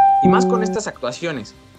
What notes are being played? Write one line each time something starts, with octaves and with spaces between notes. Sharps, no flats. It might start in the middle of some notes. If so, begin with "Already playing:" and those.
Already playing: G5
F#3